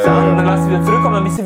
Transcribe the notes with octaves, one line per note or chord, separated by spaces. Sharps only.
E2 E3 C#4 C#6
C#6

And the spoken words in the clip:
sie ja, an ja. und dann lasse ich wieder zurückkommen, damit ich sie